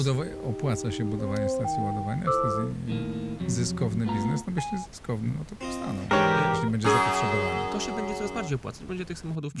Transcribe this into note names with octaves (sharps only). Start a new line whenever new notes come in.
D#4 G4
C4 C5
D#3 G5
F3 E4 A4 C5 D6 E6
A2 D#3 A#3
F2 C3 F#3
A3 B3 F4 A#5
G#5
C4 F4 D#5
E2 G#2 D4 G4 A#4 B4 C#5
F#2 G#4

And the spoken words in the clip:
budowa- opłaca się budowanie stacji ładowania? Czy to jest zyskowny biznes? No bo jeśli zyskowny, no to powstaną, e, jeśli będzie zapotrzebowanie. to się będzie coraz bardziej opłacać, będzie tych samochodów Mm.